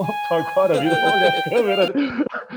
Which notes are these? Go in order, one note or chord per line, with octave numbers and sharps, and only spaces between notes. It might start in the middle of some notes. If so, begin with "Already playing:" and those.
G#5
F5
G5
F5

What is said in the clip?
agora vindo, olha a câmera.